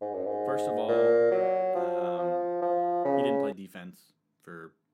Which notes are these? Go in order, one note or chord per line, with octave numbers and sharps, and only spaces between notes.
G#2
F#2
G#2
A#2
F#3
F3
F3
F3
C#3